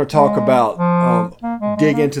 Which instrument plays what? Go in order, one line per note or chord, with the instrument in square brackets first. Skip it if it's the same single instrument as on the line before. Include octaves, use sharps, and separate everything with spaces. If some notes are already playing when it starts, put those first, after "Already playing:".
[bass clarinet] G#3
F3
A#3
G#3
G#3
A#3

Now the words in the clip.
to talk about um, dig into